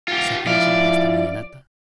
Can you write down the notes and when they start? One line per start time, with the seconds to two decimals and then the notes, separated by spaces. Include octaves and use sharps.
0.08 F4 G4
0.47 F3 E4 D5 F5